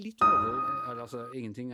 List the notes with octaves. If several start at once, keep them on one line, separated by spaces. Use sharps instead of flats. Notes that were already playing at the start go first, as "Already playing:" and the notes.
D#6